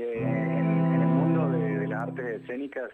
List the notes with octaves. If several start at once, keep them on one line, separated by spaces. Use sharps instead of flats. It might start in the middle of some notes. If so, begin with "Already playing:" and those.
C3 E3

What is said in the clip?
eh, en, en el mundo de, de las artes escénicas